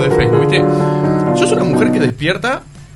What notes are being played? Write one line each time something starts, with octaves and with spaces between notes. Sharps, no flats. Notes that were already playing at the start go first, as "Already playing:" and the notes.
Already playing: D3 F3 G#4 B4
F3 F#4 A#4
D3 F4 G#4
F#3 D4 F4
D3 D4
F#3 D#4
B2 D4 F4
F#3
B2 D#4 F#4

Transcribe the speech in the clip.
de Facebook, ¿viste? Sos una mujer que despierta